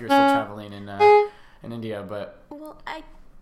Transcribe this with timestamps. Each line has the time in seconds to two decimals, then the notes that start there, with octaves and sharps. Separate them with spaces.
0.10 C#4
1.00 G#4